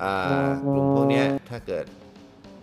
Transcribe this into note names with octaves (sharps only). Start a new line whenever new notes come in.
C#3
C#3